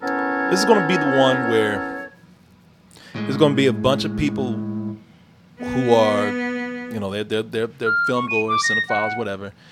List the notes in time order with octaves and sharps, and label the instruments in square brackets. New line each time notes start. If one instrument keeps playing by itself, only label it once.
[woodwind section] B3 C#4 E4 A4 A#4 C#5
[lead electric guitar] A2 G#3
[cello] B3
[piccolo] F6
C#6
D#7
D6
A#6
F#5